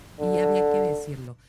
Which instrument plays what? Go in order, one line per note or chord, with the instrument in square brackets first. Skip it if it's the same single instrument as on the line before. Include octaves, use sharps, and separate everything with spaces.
[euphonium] D3